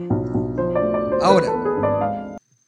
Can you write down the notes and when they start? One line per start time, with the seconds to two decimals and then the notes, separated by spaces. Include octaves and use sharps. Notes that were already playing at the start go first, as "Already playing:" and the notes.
Already playing: F3
0.10 B1
0.34 B1
0.58 F3 C5
0.75 D5
0.82 A3
0.94 D5
1.06 D2
1.12 C5
1.29 E3 B4
1.47 A4
1.53 B3
1.65 G#4
1.77 G#1
1.83 D5
2.01 G#3 F5